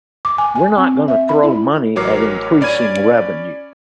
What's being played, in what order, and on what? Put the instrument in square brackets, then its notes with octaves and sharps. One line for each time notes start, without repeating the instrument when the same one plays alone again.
[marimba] D6
G#5
G#5
C4
E5
B5
E4
[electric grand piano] A1 F#3 A#4 C#5 D6 C7
C#4 D5 B5 G#6 D#7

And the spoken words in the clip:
we're not going to throw money at increasing revenue